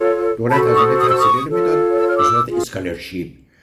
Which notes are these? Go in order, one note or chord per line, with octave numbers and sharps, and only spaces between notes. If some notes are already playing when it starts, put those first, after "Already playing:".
Already playing: F4 A4 C#5
F#4 A4 C5 A5 B5
C#6 D#6
D#6
E6
C#6 D#6
F4 A4 C#5
E6
F6
D6 E6
F4 G#4